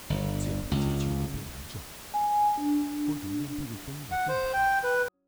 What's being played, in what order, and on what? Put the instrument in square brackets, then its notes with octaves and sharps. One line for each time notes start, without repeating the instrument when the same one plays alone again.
[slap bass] G1
C#2
[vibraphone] G#5
D4
[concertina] F#5
C5
G5
B4